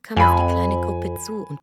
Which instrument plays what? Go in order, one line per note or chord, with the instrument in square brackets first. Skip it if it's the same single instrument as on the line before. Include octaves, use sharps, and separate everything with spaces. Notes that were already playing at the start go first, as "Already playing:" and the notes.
[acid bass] F2 [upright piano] G#5 B5